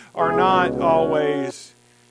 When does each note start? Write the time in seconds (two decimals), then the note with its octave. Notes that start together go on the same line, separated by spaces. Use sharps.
0.20 C#2 B2 E4 G#4
0.48 C#4 F#4
0.76 C#4 F#4